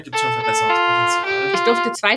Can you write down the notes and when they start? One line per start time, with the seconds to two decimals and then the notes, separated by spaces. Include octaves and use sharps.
0.13 A4
0.41 A4
0.69 F4
1.25 G4
1.54 F4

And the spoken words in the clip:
gibt es schon Verbesserungspotenzial? Ich durfte zwei